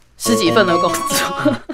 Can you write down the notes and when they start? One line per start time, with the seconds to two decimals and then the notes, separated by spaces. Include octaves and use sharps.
0.25 A2 C#6
0.46 A#2
0.68 F3
0.89 E4
1.10 C#4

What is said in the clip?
十几份的工作，